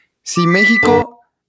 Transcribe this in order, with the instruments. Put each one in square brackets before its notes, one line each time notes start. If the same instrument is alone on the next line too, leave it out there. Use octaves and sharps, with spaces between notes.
[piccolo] D6
B6
[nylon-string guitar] F#2 D3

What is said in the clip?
si México